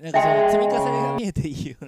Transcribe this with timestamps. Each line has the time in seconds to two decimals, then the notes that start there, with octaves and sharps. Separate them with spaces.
0.14 G#3 E5 G5 C6
0.67 C#3